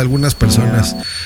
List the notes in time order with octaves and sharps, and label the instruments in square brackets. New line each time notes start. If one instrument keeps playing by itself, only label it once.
[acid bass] A2 [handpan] F#3 A3 B3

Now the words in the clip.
algunas personas,